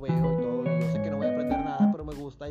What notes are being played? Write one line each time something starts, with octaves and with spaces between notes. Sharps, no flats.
E3
B4
B3
E3 C#5
G#2 C#5
B3 D#5
C#4 G5
G#3